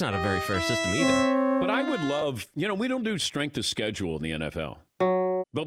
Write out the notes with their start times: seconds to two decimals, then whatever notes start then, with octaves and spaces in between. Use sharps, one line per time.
0.11 G4 D#5
0.54 E4 E5
0.99 C4 C#5
1.73 F4
5.00 F#3